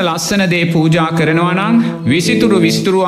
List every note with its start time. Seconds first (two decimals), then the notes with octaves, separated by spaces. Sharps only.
0.60 E3
2.23 A2